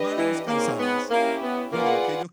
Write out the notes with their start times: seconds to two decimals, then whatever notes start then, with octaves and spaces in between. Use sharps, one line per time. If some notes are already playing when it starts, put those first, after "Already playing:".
Already playing: D4 G4 B4 D#5
0.17 E3
0.48 A#3 C4 D#4 G#4 C#5
0.80 B3
1.10 A#3 C#4 E4 G4
1.42 B3
1.72 A#3 F4 G#4 B4 D5 F#5